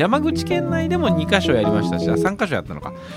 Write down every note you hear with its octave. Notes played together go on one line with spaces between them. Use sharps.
F2
E3
C3 D4
F2
F2
F2 E4
F2
E3
F2 E4 G#4
F2
E3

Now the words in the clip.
山口県内でも2カ所やりましたしあ3カ所やったのか、